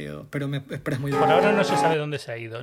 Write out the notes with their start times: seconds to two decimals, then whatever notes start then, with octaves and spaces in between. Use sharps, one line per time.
1.12 C3 G3 G#4 A4
1.27 A4
1.39 F3 F#4 C#5
1.68 D3 G#3 E4 G#5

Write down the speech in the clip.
ido, pero, me, es muy duro. Por ahora no se sabe dónde se ha ido.